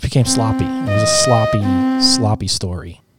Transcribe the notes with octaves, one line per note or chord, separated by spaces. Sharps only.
C4
D#5
C4